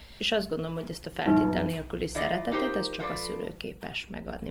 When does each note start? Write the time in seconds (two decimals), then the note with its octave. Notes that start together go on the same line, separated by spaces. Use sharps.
1.26 A#1 E3 F3 D#4 B4
1.44 F#2 B3
2.15 E3 F4 D5 D#5 A#5
2.51 D#4 F4 G4 A#4 C5
2.99 F3 F4 A4 B4 D5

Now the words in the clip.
És azt gondolom, hogy ezt a feltétel nélküli szeretetet, ez csak a szülő képes megadni.